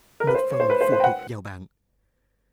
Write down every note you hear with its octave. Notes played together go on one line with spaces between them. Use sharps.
A#4
B4
C5
C#5
C5
B4
C5
C5
G5
F#5